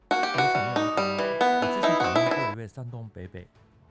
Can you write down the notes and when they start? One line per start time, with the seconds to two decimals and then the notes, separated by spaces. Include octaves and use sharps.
0.11 A#3 F#4
0.23 G4
0.34 E3 F#4
0.55 G3
0.76 D#4
0.97 G3
1.19 E3
1.41 B3
1.62 E3
1.83 D#4 E4
2.00 C4 F#4
2.16 E4
2.26 E3 E4